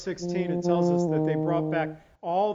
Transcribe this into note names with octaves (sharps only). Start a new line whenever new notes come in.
F3
F3
D#3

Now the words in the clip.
16, it tells us that they brought back all